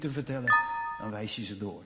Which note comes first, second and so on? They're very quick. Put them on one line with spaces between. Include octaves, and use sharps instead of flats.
A6 D#6 A#5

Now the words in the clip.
te vertellen. Dan wijs je ze door.